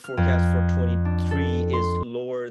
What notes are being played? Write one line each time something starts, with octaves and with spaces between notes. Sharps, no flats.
F6
F2
D4
A4
C6